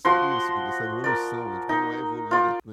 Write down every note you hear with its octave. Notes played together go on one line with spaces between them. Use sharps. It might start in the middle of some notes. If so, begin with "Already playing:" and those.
F3 F#4 C6
A#4 D5
D#4
F4 D5